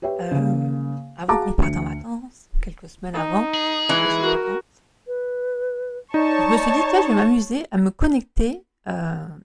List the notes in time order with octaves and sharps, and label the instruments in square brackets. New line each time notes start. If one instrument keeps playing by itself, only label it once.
[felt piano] G4 B4 C#5 E5 G5
C#3 A#3
F#4 G#4 F5 A5 A#5 D6
D2 C#7
[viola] D#4
[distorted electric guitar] G#4
[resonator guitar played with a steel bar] E3 G#3 E4
[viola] F#4 A#4
[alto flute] B4
[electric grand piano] D#4 [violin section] C#5 A5 C#6 [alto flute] D5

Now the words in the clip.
euh, avant qu'on parte en vacances, quelques semaines avant, ou je sais plus quand, je me suis dit, tiens, je vais m'amuser à me connecter euh,